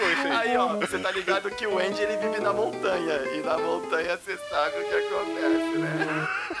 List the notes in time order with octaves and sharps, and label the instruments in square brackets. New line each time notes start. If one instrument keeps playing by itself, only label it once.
[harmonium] C#4
B3
G#3
F#2
[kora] F#5
B4
G#3
D#4
A3
B2
G4
G4
C5
C4
A4
G#4
[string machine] D5
G#4
E4
D#3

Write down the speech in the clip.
go, isso aí. Aí, ó, você tá ligado que o Andy ele vive na montanha. E na montanha você sabe o que acontece, né?